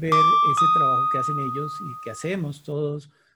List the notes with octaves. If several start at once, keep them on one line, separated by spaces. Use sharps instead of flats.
D6
D#6